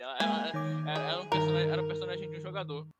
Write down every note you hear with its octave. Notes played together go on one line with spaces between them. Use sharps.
G#3 A#3 G#5
D#3 C#5 D6
G#4
G2 D#3 A#4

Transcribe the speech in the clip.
Ela, ela, era um personagem, era um personagem de um jogador.